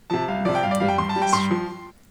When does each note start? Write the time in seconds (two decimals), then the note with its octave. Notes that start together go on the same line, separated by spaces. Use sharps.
0.10 C3 F3 A5
0.28 C2 F5
0.45 C3 F3 D5
0.55 G5
0.63 G2 F5
0.71 D5
0.80 G3 F5
0.88 G5
0.98 G2 C6
1.09 A5
1.16 G3
1.22 G5
1.33 G2 C6
1.51 F3